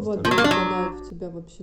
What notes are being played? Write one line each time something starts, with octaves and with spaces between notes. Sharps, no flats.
F3
F#3
A#3
D4
F#3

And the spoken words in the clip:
воды ожирения. попадает в тебя вообще?